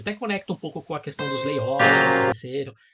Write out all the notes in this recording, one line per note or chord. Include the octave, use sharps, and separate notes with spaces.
C5
C#3 F3 F#3 A#3 F4 G4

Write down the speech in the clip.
Até conecta um pouco com a questão dos layoffs que aconteceram